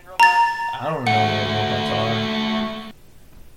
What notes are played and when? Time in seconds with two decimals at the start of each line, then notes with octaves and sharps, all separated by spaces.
0.20 A#5 A6
1.07 A3 F#4 F#5